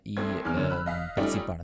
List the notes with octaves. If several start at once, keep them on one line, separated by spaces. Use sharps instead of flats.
C2 A3 C4 G#6
E2 E3 F6
D3 E3
B5 E6 F#6
D#5 F5 B6
G3 A3 C#4 D#4 F4 G4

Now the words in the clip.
e um, participar